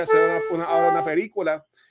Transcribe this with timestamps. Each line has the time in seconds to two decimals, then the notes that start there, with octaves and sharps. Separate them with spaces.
0.09 A4
0.69 G4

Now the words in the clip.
hace una, una, ahora una película.